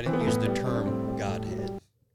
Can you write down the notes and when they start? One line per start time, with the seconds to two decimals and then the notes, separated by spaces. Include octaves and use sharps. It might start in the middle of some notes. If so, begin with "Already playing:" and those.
0.06 E3 C4
0.13 B3
0.21 A3
0.27 A2 B3
0.46 G3
0.66 G3 C4
0.75 D4
0.86 A2 C4
1.08 G3
1.28 A2 A3
1.48 F#3
1.58 G3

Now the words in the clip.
to use the term Godhead.